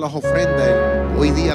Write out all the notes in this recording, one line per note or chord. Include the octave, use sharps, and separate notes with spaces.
C#2 C#5
C#3
F#3
F#3
F#3
C#2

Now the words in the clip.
las ofrendas, hoy día